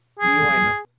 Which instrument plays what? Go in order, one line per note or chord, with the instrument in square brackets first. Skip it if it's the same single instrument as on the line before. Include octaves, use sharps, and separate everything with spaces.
[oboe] G#4